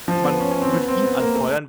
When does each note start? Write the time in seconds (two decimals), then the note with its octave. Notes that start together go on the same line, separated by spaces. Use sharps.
0.08 F3
0.24 B3
0.40 C#4
0.51 C#4
0.62 C4
0.72 B3
0.88 C4
1.03 B3
1.20 A#3
1.35 A3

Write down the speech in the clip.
man würde ihn anfeuern,